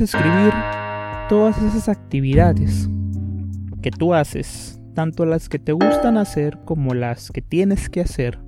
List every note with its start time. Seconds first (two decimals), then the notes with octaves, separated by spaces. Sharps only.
0.14 G#2 G6
2.35 F#2 G#3
5.81 D4 E4 A#4 D5 D#5 G5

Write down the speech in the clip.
a escribir todas esas actividades que tú haces, tanto las que te gustan hacer como las que tienes que hacer,